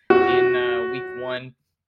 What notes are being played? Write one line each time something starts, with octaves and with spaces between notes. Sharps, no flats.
F#4